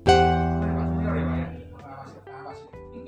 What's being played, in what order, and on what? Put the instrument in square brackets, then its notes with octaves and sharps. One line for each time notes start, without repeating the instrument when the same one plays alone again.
[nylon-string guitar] E2 G4 C5 F#5